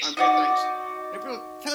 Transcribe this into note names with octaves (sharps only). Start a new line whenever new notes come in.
D#4 F#4 D5